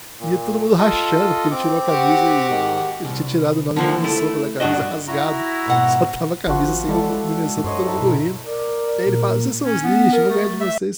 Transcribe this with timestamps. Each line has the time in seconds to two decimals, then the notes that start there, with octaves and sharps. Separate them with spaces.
0.20 A#2
0.78 F4 A4 D#5
1.51 C4 D6
1.89 F#4 G4
2.49 G#2 D#3
3.05 C2
3.76 D3 F3 A#3
4.04 A3 E4
4.60 G2 D4 F#4 D#5
5.08 E4 F#4 A#5
5.66 G#2 B2 F#5
6.47 G#1 F3 F4 F#4
6.88 G#3 E4 A4 D5
7.64 G2 C5 C#5 D#5
7.86 D#4 E4 A5
8.00 B2
8.46 A#4 D5
9.05 A#2
9.64 C#4
9.83 B3
10.13 A#4
10.29 A3
10.60 E5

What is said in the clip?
E todo mundo rachando, porque ele tirou a camisa e ele tinha tirado o nome Minnesota da camisa rasgado. Só tava a camisa sem o Minnesota e todo mundo rindo. E aí ele fala: vocês são os lixos, eu vou ganhar de vocês